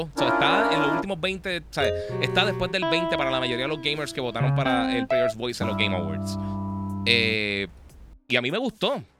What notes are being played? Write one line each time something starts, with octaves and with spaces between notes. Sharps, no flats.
C#4 D4 E4 F4 A#4
F2 G#4 C5 D#5
B2 F#3 G4
E4
C#3
C4
E5
G2 D4 E4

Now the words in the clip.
O sea, está en los últimos 20. O está después del 20 para la mayoría de los gamers que votaron para el Players Voice en los Game Awards. Eh, y a mí me gustó.